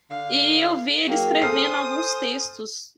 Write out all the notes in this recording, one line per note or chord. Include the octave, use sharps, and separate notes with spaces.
D3 F5
F#3 A#3 E4 G#4 G5
A4 C5 G#5 D#6 F6 C7